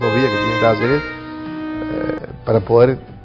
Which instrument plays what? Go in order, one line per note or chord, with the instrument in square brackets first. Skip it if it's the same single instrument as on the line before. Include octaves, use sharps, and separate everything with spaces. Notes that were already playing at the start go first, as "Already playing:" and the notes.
Already playing: [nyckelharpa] G#4 [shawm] C5
[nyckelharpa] D#4
[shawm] G#4
[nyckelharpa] D#4 [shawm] A#4